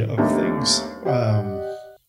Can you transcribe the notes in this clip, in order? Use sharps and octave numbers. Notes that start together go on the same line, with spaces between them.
D#2 G3 A3 B3 D4 D#4
G4 D5 D#5 F#5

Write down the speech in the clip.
of things, um,